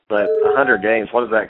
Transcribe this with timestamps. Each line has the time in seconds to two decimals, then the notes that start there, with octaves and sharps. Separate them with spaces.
0.18 D#5
0.26 A4
0.35 G#4
0.43 F#5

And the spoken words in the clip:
But 100 games, what is that